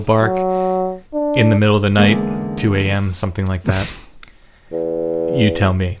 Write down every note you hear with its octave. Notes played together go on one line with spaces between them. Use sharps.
F#3
D4
E2 D3 G#3 A#3 C#4
E2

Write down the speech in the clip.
bark in the middle of the night, 2 a.m., something like that. you tell me.